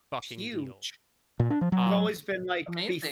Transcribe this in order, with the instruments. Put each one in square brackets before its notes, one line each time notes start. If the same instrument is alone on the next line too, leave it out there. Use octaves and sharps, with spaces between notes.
[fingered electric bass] A#2
D4
F3
F#3